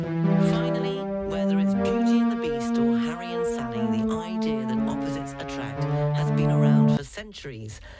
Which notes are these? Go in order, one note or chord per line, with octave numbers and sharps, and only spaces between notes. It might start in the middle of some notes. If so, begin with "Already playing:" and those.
Already playing: E3
G3
A#3
A#3
A#3
A3
C#3
D3
A3